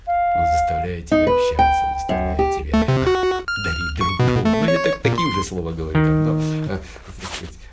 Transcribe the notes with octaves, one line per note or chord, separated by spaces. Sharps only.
F5
D#4
B4
G5
F#2
G4
A3
C3
F#4
F6
C#6
B2
A3
C#5
A#2
C6
D#3